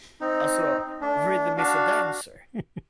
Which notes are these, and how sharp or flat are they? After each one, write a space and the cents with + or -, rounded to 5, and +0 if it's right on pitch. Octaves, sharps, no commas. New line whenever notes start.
C4 +0 D#4 +0
A3 +0 D4 -25
D4 +0 F#4 +5 F5 +15